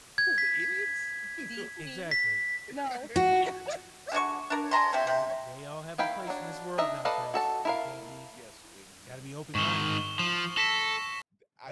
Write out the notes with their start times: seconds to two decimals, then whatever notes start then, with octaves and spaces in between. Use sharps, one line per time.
0.18 G#6
0.38 B6
2.11 B6
3.16 F#4
4.12 D3 G#3 F#4 C#6
4.50 D4 A#4
4.71 G#4 A5 A#5 C6
4.93 C3 F3 C4
5.07 C3
5.98 D#3 E4 F5 G5 B5
6.27 F#3 D4
6.78 D4 D#4 D#5 E5
7.05 A4 B4 D5 D#5 F5
7.34 F#4 A4 A5
7.65 E4 A#4 F5
9.55 G#2 D#3 C#6 E7 G7
10.19 F3 E7
10.57 A4 A#6 B6 E7